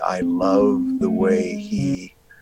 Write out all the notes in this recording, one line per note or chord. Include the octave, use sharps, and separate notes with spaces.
C4
C#4
C4
A3
G#3
C#3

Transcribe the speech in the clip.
I love the way he